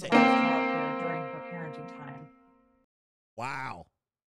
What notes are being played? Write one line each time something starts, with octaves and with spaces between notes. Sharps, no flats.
A#3 C4